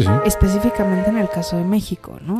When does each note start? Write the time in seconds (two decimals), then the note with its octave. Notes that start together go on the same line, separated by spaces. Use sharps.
0.06 G#3 G#4 A#4 D#5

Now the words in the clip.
Específicamente en el caso de México, ¿no?